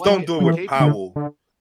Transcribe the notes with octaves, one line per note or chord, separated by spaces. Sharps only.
F#3
F#3
E3
D3
D3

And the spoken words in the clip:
like don't it. do it with KP Powell.